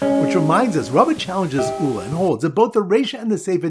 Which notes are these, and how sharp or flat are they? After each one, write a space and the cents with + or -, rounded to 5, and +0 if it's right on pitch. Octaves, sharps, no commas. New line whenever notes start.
G#3 -30 C#4 +0
G4 +0 E5 -40